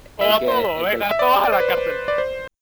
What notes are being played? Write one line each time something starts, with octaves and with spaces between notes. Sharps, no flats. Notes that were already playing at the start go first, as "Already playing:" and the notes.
E5
E5
D5
D5
C5
B4
C5
D5
C5